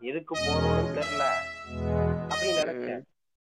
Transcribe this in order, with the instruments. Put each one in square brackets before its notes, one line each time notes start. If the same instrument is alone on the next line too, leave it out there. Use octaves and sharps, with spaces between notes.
[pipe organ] E2 B2 G#3 C#4 [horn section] D#5
[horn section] E5
[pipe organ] E2 B2 G#3 B3
[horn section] D#5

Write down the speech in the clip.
எதுக்கு போறோம்னு தெரியல. அப்படின்னு நினைச்சேன்.